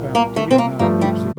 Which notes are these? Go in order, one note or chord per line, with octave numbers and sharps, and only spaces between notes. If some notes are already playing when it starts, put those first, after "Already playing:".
Already playing: C2 A#2
A#3
A3
C4
A#3
G2 F3 A3 A#3
G3